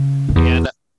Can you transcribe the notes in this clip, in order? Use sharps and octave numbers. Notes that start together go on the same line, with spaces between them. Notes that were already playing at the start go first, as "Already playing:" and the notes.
Already playing: C#3
F#2
E2